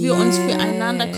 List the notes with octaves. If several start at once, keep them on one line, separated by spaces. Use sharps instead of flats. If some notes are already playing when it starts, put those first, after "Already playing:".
F4
D#4